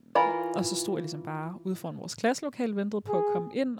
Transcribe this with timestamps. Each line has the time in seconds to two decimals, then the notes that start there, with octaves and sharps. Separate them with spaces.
0.15 E3 F4 A#4 B5
3.08 G#4